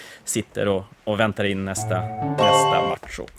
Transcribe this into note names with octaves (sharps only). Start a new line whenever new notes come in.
A2 F#5
D3 C#4
G4 C5 D#5 F5 A5 C#6 F#7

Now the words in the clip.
sitter och, och väntar in nästa, nästa match.